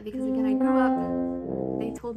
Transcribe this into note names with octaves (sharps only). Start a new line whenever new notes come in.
C4
C4
F2
C2